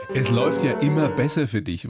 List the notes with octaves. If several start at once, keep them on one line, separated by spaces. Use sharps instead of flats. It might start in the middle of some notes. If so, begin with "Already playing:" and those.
Already playing: C5
G3
A#2
C#3 B4
F#3
A3
F#3
D3 A#4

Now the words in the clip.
Es läuft ja immer besser für dich.